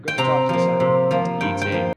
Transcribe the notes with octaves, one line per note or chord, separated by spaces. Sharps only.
G5
C3 A#5
F3 A#3
C3
F3 A#3
G2 G5
G5
F3 A#3